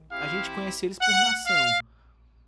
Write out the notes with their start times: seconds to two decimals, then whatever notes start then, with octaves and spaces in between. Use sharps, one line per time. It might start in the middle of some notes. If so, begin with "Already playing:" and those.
0.11 C4 E4 G4 F5
1.02 F#5
1.46 F5